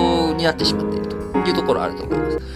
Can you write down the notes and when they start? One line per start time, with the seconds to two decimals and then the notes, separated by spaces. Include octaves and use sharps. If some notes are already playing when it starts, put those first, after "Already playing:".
Already playing: F#3 C4 F#4 A#4
0.59 F2 D#3 G#3
1.34 F#3 C#4 G#4
2.10 D#3 A#3 F4 G#4